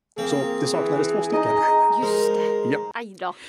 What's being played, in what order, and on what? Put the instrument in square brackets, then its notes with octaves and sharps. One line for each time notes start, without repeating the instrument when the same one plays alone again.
[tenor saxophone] A#3 [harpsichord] C4 [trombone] G#4
[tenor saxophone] E3 [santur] G#5
[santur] D#4 A#5 [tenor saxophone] D#5
[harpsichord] G#3 [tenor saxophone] A#4 [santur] C5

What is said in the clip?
Så det saknades två stycken. Just det. Ja. Aj då.